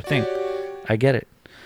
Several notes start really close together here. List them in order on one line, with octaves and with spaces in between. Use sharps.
D5 F#4 C#5 G4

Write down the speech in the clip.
thing. I get it.